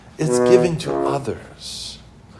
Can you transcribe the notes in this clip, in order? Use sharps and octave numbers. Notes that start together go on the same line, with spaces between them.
B2
C#2